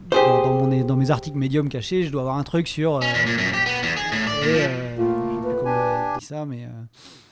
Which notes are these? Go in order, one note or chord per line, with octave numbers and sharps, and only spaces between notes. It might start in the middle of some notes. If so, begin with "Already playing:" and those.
G4 G#4 C5
C#4
E2
A#2
F#2
G4
B3
E2
G#4
A2
D5
A#2
F3
A2 A3 A#3 F4
B4
D4 G4 G#5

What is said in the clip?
dans, mes articles médium cachés, je dois avoir un truc sur. euh, et euh, sais plus comment j'avais dit ça, mais.